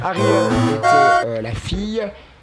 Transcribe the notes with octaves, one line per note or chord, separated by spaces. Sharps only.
A2 B4 C5 C6
A#2 B3 C4
F#4 D#5 F5 F#5 G6